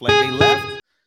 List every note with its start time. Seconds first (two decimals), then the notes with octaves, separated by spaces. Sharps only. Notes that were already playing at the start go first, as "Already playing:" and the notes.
0.09 G#4
0.41 G#4